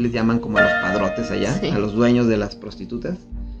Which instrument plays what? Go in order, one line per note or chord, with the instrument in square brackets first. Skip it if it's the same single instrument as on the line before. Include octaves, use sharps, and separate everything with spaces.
[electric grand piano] D#5 F5 F6 A6